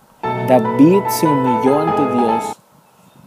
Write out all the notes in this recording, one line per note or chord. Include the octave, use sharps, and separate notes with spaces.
B2 F#3 A3 A4 A5
B4 B5
B5
A4 A5
B4 B5
A4 A5
G#4 G#5
A2 G#3 B3 G#4 G#5
G#5
A4 A5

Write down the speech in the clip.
David se humilló ante Dios